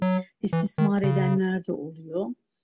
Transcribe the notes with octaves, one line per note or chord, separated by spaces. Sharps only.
F#3
E3
D#3
C#3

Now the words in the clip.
istismar edenler de oluyor